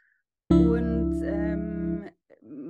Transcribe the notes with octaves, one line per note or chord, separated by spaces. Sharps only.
C#2 F3 D4 E4 E5